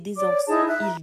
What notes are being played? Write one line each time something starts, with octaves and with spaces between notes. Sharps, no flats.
C#5 D5 D6
D#4 E4 G#4 A5
E5 F#6
A#5